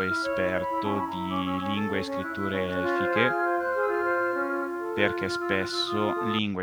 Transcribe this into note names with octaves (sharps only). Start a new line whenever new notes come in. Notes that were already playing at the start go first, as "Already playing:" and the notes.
Already playing: F6
E4
C#5
E4
C#5
B5
E4
C#4 A5
E4 B5
A#5
E4
C#4 D6
C#4 E6
C#4
A4
C#4
C#4
E4 F#6
E4
C#4
C#4 F#6
F4
C5
G#4 F6
F4
C5
C5 F#6
G#4 F6
E6
F4 F6
C5
F4
C#4
F4
F4
A4
F4 F#6
F4
F6
F4
F4 E6
F#6
F4
F#6
F4 E6
F4 D#6
F4
A4